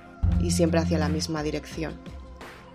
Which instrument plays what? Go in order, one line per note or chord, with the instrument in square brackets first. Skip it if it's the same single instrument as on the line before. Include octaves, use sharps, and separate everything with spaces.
[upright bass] F2